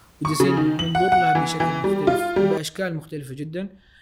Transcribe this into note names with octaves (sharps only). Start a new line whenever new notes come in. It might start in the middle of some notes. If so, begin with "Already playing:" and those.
C#6
C#3
D#3
F#7
F#5
F#5
E3
E3
G3
F4
G3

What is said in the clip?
وجالسين ننظر لها بشكل مختلف بأشكال مختلفة جدا.